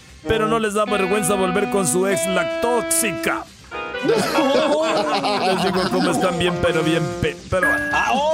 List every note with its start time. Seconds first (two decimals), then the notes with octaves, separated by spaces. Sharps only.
0.25 D#3
0.88 B3
2.11 E4
3.72 F3 B3 D#4 G#4 A#4
3.94 G3 C4 G4 B4
4.10 D#3 E3 G3 A3 C#4 D#4
4.35 C#5
4.86 A#2 D3
5.64 F4
6.05 F3
7.63 D4 G#6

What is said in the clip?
pero no les da vergüenza volver con su ex la tóxica. Les digo cómo están bien, pero bien, pe- pero